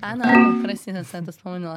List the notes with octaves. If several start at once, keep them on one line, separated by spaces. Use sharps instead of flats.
A#3
C4
F#4